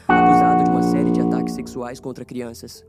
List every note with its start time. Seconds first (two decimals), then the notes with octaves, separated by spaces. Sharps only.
0.09 A#1 F#4